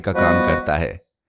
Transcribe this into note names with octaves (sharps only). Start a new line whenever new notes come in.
F3 G3 B3 F#4 B4 D#5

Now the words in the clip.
का काम करता है।